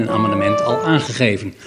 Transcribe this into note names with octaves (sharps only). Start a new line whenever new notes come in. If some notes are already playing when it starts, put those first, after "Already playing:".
Already playing: E3
F3 C#5
D5
A4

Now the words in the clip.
een amendement al aangegeven